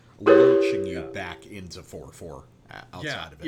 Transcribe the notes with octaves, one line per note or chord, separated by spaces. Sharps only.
E4 G4 G#4 A#4 B4 C#5